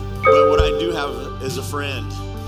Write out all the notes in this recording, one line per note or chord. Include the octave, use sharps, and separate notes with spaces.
A4 C5 D#6 C#7